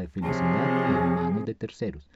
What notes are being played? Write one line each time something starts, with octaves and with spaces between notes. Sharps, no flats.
C3 F3 C#4 D4 G#4 A5